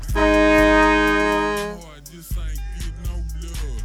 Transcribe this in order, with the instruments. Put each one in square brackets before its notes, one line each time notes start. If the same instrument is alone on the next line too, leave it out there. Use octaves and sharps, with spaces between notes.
[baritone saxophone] G#3 [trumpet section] D#4